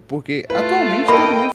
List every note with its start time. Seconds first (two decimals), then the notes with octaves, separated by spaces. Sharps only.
0.50 A3 F4 B4
1.08 A#3 A4 D#5 G5 B5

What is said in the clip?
porque atualmente todo mundo